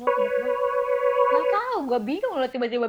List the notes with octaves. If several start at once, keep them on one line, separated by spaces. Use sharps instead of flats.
B4 C#5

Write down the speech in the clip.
lo tiba-tiba nggak tahu, gue bingung lo tiba-tiba